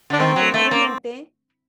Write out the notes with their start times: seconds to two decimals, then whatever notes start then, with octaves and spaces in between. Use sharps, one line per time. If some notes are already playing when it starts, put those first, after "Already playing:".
0.10 D3 D4
0.18 D#3 C4
0.36 F#3
0.54 A3 C4
0.71 A#3